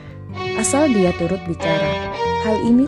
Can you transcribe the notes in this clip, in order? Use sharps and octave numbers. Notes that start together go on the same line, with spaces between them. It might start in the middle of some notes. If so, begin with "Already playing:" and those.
F#4
G3
A#4